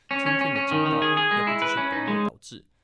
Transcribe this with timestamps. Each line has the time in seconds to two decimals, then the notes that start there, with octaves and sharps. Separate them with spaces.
0.11 C#4
0.26 C#4
0.41 C#4
0.56 C#4
0.71 D#3
0.86 D#3
1.02 G#4
1.17 G#4
1.31 G#3
1.47 E4
1.62 B4
1.77 C#4
1.92 D#4
2.08 G#3